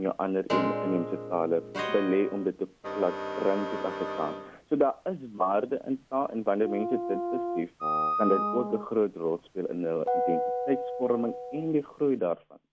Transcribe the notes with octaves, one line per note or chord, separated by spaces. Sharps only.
A#2 G#3 C4 D4 A#4
G3 F#4 C5 C#5 D#5
G2 D#3 C4 D#5
F4
D#2 D#6
G#3
B4 F#5